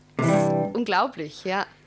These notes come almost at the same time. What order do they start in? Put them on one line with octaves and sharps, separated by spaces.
C3 E3 G3 G2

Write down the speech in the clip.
es ist unglaublich, ja.